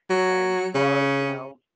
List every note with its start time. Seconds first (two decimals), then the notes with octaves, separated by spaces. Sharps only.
0.10 F#3
0.74 C#3